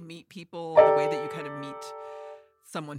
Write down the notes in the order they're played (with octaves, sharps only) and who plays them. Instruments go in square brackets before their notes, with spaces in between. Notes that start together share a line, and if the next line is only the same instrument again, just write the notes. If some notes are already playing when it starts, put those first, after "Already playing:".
[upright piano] G4 A4 D5 A5 A#5